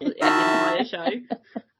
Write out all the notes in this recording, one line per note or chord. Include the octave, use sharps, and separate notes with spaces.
D#3 E4 F#4 E5 A5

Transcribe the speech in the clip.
the, the entire show.